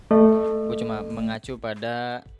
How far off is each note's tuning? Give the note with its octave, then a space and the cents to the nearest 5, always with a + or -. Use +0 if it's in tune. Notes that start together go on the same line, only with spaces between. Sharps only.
A3 +0 D#5 -40